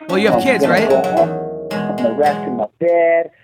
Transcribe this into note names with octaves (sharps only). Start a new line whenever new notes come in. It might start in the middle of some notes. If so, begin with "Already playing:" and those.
Already playing: D#4
G#2 F#3 C#4
F#3
G#3
E2 D#3 F#3 A3
G#3
F#3
F#3
E2 D#3 F#3
E2 B2 F#3 G#3
G#3
E2 B2 F#3 G#3